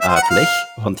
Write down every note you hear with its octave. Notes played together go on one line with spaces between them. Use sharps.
E5
C5
F#5
A#5
F5